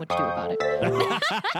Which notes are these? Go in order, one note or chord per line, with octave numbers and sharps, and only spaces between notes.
F2 C#6 D#6 G6
A4
D2 C5 E6 A6 B6
A#2 G4
C#6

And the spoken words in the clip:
what to do about it.